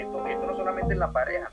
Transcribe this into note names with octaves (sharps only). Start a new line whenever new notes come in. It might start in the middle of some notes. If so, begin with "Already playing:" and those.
Already playing: G#3 C4
C4
A#3 C#4
A#1 G#2 D#3 A#3
F4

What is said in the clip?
esto, esto no solamente en la pareja,